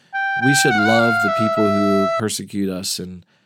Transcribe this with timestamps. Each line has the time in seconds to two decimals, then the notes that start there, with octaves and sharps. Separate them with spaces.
0.14 G5
0.42 G5
0.70 F#5
0.79 F5
0.85 F#5
1.00 F5
1.28 E5
1.56 E5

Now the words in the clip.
We should love the people who persecute us and